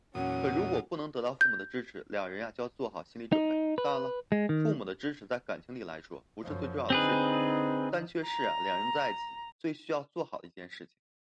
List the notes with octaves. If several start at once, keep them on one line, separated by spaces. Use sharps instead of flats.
E2 A#2 F#3 C#4 F#5 D#6
G6
D#4
B4
G#3
D#3
F#2 F3
D3 C4 D#4 G#4 B4
A#5